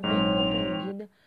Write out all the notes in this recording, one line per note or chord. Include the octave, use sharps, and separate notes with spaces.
A#1 G#2 F#3 G#3 C4 C#5 F7